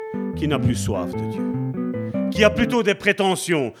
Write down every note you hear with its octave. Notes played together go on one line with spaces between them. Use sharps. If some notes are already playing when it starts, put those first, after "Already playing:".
Already playing: A4
G3 B3
E2
B2 A3 C4
G2
F#3 C4
A2 A4
G3 B3
C3
F#3 B3
A2 B4
G3 C4 D5
E2 C5
D3 A3 C4